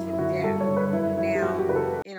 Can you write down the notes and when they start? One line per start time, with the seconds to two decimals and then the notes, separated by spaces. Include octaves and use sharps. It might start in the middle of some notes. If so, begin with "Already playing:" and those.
Already playing: F#2 E4
0.13 E4
0.18 D3 F#4
0.43 G2 A4
0.60 C#5
0.68 D3
0.76 B4
0.93 F#2 E4
1.17 E3 E4
1.35 G4
1.42 F#2 F#4
1.58 G4
1.66 C#3 E3 B4
1.76 A4